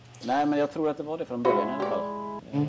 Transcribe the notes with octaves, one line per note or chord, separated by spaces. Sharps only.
C#3 G#3 E4 F#4 C5
G4 D5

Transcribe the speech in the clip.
Nej, men jag tror att det var det från början i alla fall. Mm.